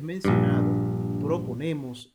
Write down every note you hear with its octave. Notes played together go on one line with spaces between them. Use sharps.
A#1 G2